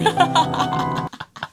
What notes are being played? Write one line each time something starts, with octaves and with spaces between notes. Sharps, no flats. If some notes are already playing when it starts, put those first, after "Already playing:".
Already playing: A1
C3 G5
F#5
E1
F#5
D2 C6
B5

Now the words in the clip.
你